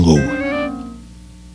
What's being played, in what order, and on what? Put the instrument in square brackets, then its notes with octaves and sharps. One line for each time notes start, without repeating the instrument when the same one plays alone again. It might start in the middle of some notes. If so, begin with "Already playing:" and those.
[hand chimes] C#4 [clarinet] C5
[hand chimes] D4
[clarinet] C5
[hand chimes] C#4
[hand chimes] C4 [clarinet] C#5
[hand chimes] A#3 [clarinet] D5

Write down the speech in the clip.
Lord.